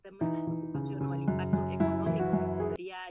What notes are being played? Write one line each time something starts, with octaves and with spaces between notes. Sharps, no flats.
E3 D#4
E3
C#3
C#3
F#2
F#2
F#2 E4
E3
F#4
F#2
G#4